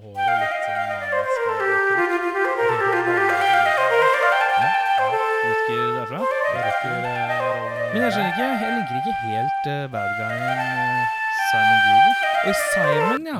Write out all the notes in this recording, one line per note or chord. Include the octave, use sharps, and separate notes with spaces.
G5
F5
D#5
F5
G5
F5
D#5
D5
C5
C5
A#4
A4
G4
F4
F4
F4
G4
C5
A#4
A4
G4
F4
F4
G4
F5
G5
F5
D#5
C5
A#4
C5
D5
F5
G5
A5
G5
A5
G5
G5
C5
A4
C5
D5
D#5
F5
G5
F5
A5
G5
D#5
C5
D5
D#5
D5
F5
G5
A5
G5
D#5
F5
G5
G5
F5
D#5
F5
G5
A5
G5
G5
D#5
F5
D#5
D5
D5
C5
A#4
A4